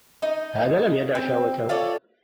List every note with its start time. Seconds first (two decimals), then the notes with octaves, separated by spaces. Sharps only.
0.22 D#4 D#5
1.15 C4
1.69 F4 A4 C#5 D5